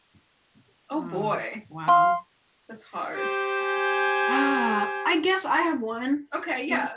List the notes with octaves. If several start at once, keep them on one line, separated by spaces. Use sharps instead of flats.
F5 C6
G4 C5
G#5